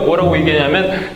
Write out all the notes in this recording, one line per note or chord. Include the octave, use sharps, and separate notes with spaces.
F2 C#3 E3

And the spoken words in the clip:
뭐라고 얘기하냐면,